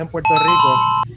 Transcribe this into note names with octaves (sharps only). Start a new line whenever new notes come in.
A5
E6
C6
B5